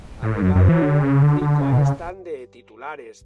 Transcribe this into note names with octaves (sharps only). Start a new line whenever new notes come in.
A2
G#2
F#2
F#2
E3
D3
C#3
D3
D3
C#3
B2
D3
C#3